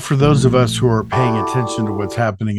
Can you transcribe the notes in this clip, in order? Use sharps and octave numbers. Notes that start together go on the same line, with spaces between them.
A#1 A2
E4 F#4 G4 A4 D5